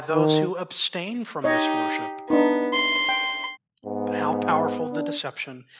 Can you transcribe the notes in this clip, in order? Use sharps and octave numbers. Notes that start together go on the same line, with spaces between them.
D#3
D#4 G4 C#5 D#5
B3 D4 D#4
C6
G5
G#2 B3
D4